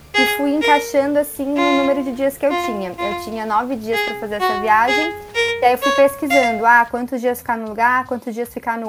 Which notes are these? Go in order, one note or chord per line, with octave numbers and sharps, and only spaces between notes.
G#4
A#4
F4
F4
F4
G#4
F#4
G#4
A#4
C#5
F5